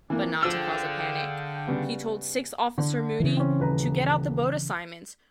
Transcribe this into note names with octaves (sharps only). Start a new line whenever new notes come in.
E3 A#3 C4 D4
D3 F3 G#4 F5 G5 E6
C#3 G3 B3
D3
C#3 E3
C4 C#4
D#1 B4 A#5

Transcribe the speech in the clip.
but not to cause a panic. He told Sixth Officer Moody to get out the boat assignments,